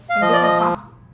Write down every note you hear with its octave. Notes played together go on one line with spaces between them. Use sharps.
F5
F3 D#5
D5
D#5